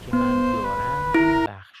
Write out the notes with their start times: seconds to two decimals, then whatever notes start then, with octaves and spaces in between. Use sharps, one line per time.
0.13 B3 C5
0.64 B4
1.14 E4 A#4